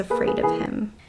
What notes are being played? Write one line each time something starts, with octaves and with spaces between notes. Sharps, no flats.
A#3 G#4 B4
G#4 B4
E3 G#4 B4